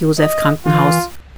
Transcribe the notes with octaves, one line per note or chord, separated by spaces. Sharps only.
D#5
E3 F4